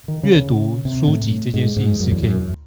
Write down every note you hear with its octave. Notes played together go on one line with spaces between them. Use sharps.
D#3
C#3
C3
A2
G#2
G#2
F#2
E2
F#2